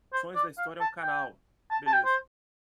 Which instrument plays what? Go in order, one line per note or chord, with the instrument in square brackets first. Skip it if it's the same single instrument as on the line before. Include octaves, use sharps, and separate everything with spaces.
[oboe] C5
D5
F5
A5
G5
A5
A5
G5
C5